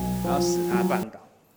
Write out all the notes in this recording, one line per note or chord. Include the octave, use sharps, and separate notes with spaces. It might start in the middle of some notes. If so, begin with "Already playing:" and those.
Already playing: B1 G#5
F3
F#3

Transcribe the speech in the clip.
然后使他绊倒。